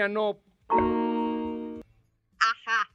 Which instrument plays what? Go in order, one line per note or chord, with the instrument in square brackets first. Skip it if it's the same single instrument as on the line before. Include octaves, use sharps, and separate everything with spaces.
[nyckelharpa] A#3 D#4 [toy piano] F#4 A#5 C#6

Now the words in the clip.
a no. Ajá.